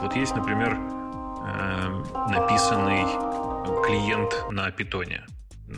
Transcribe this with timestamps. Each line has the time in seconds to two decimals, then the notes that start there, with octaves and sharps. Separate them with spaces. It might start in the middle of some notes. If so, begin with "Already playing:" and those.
Already playing: C4
0.10 D#4
0.31 C4
2.15 C4
2.35 A#3
2.55 C4
2.75 D4
2.96 D#4
3.23 D#4
3.50 D#4
3.68 A#4
3.77 C5
3.98 A#4
4.18 A#4
4.32 A#4